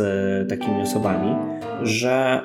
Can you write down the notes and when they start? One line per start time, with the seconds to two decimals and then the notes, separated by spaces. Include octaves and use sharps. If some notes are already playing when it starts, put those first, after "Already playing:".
0.15 E2
0.61 D4 G4
1.02 A2 D#3 E3 B3
1.61 A2 A#3 F4
1.73 C#3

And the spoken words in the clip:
e, takimi osobami, że